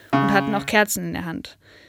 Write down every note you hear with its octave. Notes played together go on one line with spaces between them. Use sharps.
C#3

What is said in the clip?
und hatten auch Kerzen in der Hand.